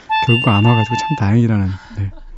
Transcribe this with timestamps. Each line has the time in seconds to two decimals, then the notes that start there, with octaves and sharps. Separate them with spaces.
0.10 A5
0.28 F7
0.64 A5
0.90 A5